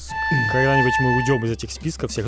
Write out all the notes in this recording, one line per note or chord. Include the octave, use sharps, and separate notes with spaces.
A5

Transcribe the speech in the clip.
когда-нибудь мы уйдем из этих списков всех.